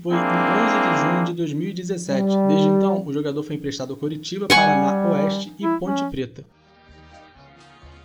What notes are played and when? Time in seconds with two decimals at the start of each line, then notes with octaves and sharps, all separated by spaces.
0.11 A#3 C4 D4 E4 G#4
2.09 G3
4.50 G3 F#5 G#5 C#6
5.63 E4
5.83 C#4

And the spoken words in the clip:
foi em 11 de junho de 2017. Desde então, o jogador foi emprestado ao Coritiba, Paraná Oeste e Ponte Preta.